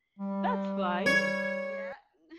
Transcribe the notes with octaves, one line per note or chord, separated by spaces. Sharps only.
G3
C#5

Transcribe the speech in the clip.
That's uh, fine yeah.